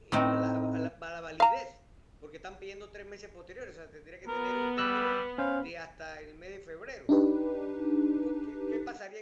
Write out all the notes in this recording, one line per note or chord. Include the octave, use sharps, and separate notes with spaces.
A2 C4 D#4
F5 A#5
B3 A#4
G3 E6 F#6
C#4 C5 F5
D4 D#4 G4 B4